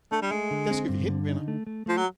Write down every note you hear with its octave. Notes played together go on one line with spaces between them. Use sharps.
A3 D4
G3
G#3 A3
D3
C4
G2
D3
D#4
A3
A3
F3 A3
F#3